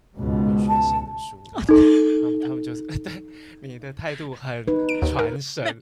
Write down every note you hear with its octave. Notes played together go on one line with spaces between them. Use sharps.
C#2 G#2 B2
A5
D#4 A4
D#4 B4
D7
D#2
A#4